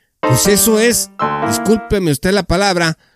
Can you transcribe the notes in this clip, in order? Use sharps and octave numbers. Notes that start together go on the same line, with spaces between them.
D#4 A4 C5
G3 G4
D2 C6 E6
A#3 E4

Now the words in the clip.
pues eso es, discúlpeme usted la palabra,